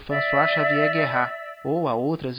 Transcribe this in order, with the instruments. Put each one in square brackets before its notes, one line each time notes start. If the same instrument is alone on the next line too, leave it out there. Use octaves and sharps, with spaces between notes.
[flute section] D5 E5 E6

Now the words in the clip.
François Xavier Guerrat, ou a outras